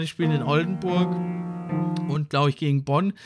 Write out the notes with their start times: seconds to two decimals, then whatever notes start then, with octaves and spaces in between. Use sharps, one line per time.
0.22 D#2 D#3 A#3
0.88 F3
0.95 F#3
1.69 D#2 D#3 F3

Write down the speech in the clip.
die spielen in Oldenburg und glaube ich gegen Bonn.